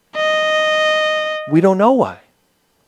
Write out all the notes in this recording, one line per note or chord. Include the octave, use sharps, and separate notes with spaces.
D#5